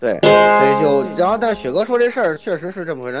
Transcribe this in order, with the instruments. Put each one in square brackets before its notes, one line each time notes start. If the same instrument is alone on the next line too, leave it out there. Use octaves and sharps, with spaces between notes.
[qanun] G#3 C5